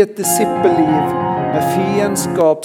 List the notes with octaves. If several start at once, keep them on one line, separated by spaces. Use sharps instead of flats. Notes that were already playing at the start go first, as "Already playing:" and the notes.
F3 F5 G#5
C4
F#2 F5 G#5
C#3 F#5
G#5
F3 F#5 A#5
C4 G#5 C6
F#2 F#5 A#5
C#3 D#5 F#5
F3 F5 G#5
C4
F#2
C#3
F3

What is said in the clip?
et disippelliv med fiendskap,